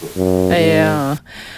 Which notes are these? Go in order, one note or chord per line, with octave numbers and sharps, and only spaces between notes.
F#2
G#2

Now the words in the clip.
ostu. Jā.